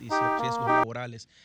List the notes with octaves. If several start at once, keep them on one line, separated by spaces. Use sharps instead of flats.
D#4 G4
A#3
D#4 G4